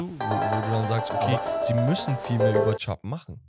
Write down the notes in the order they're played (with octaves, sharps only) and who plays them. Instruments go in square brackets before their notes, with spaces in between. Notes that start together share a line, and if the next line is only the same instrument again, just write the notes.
[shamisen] G4 [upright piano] A5
[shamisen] F4
[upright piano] G5
[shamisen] E4
D4
C4
A#3
C4
D4
E4
[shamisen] D4 [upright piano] F5
[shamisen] C4
D4
[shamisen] E4 [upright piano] E5
[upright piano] D5
[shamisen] E4
C4
A#3
G3
F3
[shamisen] G3 [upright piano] C5
[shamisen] A3 [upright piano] A4